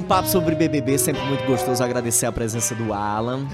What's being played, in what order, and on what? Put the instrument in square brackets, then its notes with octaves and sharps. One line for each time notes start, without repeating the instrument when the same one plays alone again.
[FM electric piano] F#2 A#2 [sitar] D#4
[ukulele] E4 F#4
[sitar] G3 C4 [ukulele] G4 B5
[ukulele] F#4 D#5 F#5
[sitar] G3